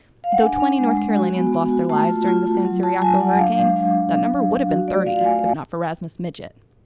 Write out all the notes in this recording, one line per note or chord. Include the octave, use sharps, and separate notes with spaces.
F5
F#5
D4 G#5
D4
G#3
G#3
F#4
B3
B3
F#4
A3 A5
F4
F4
F4
F#3
F#3 A5
F#3 G#5
F#3 F#5
D4 F5
G#3
D4
D4
F#3
F#3
F#3
F#4
A3 D5
F4 F5
A3 G#5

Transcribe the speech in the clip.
Though 20 North Carolinians lost their lives during the San Ciriaco hurricane, that number would have been 30 if not for Rasmus Midgett.